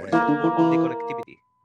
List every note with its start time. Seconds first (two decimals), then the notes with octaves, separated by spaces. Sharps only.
0.12 E3 A#3
0.28 D3
0.44 E3
0.58 E3